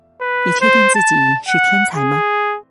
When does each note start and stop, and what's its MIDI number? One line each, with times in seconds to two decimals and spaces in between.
0.21 0.58 71
0.61 0.91 72
0.95 1.38 81
1.48 1.87 78
1.97 2.57 68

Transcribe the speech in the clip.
你确定自己是天才吗？